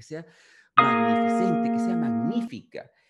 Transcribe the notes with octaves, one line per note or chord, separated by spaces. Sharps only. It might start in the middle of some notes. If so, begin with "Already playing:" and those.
A#3 G#4 A#4 F5 D#6